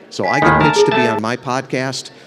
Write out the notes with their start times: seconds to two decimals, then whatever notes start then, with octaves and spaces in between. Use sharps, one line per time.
0.24 G#5 B6
0.42 D#2 A2 D#3
0.61 A#4 A5
0.76 G#4
0.91 A3 A5